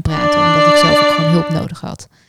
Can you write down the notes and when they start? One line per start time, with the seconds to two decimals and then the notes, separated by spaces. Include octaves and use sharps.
0.11 D4 D5